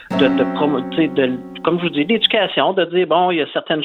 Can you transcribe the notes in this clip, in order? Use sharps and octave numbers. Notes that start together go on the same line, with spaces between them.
F#3 C4 C#4 C5 E5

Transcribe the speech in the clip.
de, de, de comme je vous dis, l'éducation, de dire, bon, il y a certaines